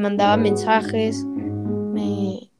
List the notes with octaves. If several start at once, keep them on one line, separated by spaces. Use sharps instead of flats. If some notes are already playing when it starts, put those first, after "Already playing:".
Already playing: G#4
G#2
C#5
B4
G#4
G#3 F#4
G#2
C#4
G#2
G#3
G#2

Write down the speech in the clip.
mandaba mensajes, me,